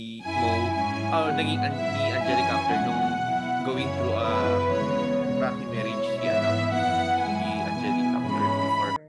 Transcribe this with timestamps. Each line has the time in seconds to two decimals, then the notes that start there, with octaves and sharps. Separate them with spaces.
0.23 F#2 F#3 E4 G#5
0.74 G#2 G#3 C#4 E4 G#5
1.23 G#2 E3 G#3 B3 F#5
1.73 G#2 F#3 E4 E5
2.23 F#2 E3 C#4 E4 G#5
2.73 E2 B2 G#3 F#5
3.23 B2 F#3 E4
3.73 F#2 C#3 E3 C#4 E4 C#5
4.22 F#2 C#3 E3 B3 E4 B4
4.72 E2 C#3 G#3 B3 C#5
5.23 E2 B2 G#3 C#5
5.73 B2 G#3 E4 C#5
6.22 G#2 E3 B3 E4 E5
6.72 F#2 E3 B3 E4 F#5
7.22 F#2 E3 G#3 E4 G#5
7.72 B2 B3 E4
8.22 G#2 E3 G#3 C#4 B5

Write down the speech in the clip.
Mo oh, naging an- ni Angelica after nung going through a rocky marriage si ano si Angelica after before.